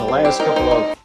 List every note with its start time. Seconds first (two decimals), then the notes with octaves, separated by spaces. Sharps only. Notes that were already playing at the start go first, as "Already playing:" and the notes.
Already playing: G3
0.08 C4
0.25 C4 G4
0.40 D#4 A#4
0.56 D#4 C5
0.71 D#4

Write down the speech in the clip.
the last couple of